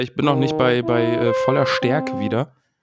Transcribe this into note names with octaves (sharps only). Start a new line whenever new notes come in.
D#3
E4
C5
C4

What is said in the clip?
Ich bin noch nicht bei, bei äh, voller Stärke wieder.